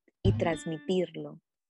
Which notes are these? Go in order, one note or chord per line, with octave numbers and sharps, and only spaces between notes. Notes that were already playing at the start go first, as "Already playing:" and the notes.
G#2
A#2
A3
D4